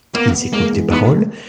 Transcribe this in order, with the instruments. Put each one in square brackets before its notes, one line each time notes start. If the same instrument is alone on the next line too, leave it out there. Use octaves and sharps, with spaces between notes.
[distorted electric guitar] A#3 [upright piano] B3
[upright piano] B3
[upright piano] G#3 [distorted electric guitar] A#3
[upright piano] E3
[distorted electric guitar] B3 [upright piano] D#4